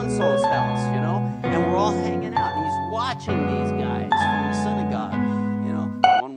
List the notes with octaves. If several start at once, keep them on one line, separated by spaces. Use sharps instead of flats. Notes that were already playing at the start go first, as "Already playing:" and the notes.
Already playing: C#2 B2 G#3 B3
C#5
A5
C#2 B2 G#3 B3 G#5
F#2 C#3 F3 B3
F#2 C#3 A5
F#2 D3 G#3 B3
A5
F#2 D3 G#3 B3 G#5
G#2 G#3 B3
F#5